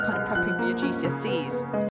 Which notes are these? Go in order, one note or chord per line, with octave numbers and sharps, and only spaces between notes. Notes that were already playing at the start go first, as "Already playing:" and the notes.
Already playing: B2 G#3 F6 F#6
C2
F3 F#6
A#3
C#4
C#3
B3
B3
G#3